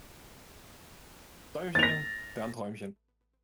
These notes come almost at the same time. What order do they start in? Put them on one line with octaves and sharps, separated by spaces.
A6 F7 A#6